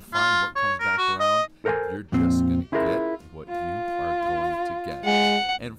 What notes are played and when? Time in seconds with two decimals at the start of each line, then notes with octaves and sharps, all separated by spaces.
0.13 F4
0.56 C#5
0.80 A#4
0.98 F#4
1.20 D#5
1.65 A4 A#4 C5 F5 G#5
2.12 F2 A#2 C4
2.72 C#4 E4 F4 G#4 A#4 E5
3.48 F4
5.05 G#3 F#5